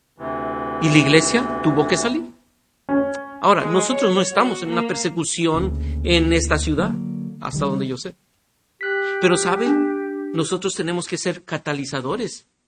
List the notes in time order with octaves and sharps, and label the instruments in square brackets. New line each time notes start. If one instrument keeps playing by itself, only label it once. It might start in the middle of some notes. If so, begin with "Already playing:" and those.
[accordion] D2 C3 E3
[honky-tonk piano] C#4
[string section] G#3
C#5
F#4
A#3
[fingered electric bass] D2 A#2 C#3
D3 F#3 A#3
D3 D#3 G3
[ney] G4 [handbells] F#6 B6
[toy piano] D4